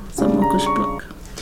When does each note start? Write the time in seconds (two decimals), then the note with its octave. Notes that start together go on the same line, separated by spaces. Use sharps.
0.18 C#3 G3 D4
0.42 A#5
0.66 C#6